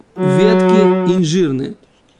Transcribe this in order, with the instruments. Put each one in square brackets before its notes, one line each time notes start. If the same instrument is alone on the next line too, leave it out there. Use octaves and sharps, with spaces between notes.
[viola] F#3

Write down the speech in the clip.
ветки инжирные.